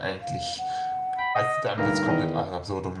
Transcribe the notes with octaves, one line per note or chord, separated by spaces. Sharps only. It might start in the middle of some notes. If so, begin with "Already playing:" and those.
F5
F#5
G5 B5
D#5
D2 G2 A#2 D#4 A#4
E2 D#3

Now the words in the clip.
eigentlich, also dann wird es komplett ad absurdum